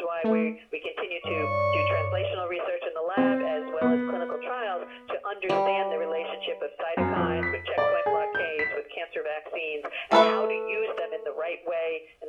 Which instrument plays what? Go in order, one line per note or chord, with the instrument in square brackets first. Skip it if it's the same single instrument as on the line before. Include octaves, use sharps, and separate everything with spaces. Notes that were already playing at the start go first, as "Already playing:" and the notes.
[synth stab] A3
[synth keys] G2 [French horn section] E4 C#5 D5 [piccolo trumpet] C#6
[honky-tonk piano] C4
B3
[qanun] G3
[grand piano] F#2
F2
B6
D5
G#4
G6
B6
[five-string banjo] A3 A4 B4 E5